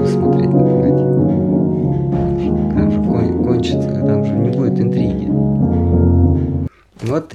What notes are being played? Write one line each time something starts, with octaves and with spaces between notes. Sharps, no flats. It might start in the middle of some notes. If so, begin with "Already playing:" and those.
Already playing: C#3 F#3 A#3 F4 G#4
C#3 F#3 A#3 F4 G#4
C#3 F#3 B3 D#4 F#4
C#3 F#3 B3 D#4 F#4
F#2 D#3 F#3 A#3 C#4
F#2 D#3 F#3 A#3 C#4
C#2 C#3 F3
C#2 C#3 F3
D#2 D#3 G#3
D#2 D#3 G#3
F2 F3 A#3 D#4 F#4
F2 F3 A#3 D#4 F#4
C#3 G#3 C#4 G#4 D#5
C#3 G#3 C#4 G#4 D#5
C#3 F#3 B3
C#3 F#3 B3
C#2 C#3 G#3 D#4
C#2 C#3 G#3 D#4
F1 F2 F3 A#3
F1 F2 F3 A#3
F1 D#2 C#3